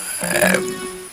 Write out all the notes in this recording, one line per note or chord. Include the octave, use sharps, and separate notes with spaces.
F3
F4
F#3
F#4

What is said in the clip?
eh,